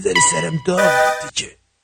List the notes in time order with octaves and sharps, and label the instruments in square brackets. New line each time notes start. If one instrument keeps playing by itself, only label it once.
[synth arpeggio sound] B5
[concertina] B4 [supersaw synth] D#5 G5 A6